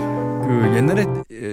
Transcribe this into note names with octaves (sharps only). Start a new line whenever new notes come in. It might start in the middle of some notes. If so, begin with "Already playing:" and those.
Already playing: B2 G#3 D4
B3
B2
F3 G4
C2